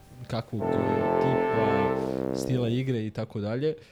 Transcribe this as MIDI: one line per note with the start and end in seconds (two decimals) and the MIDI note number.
0.60 1.42 29
0.60 2.18 48
0.60 2.18 69
1.50 2.76 36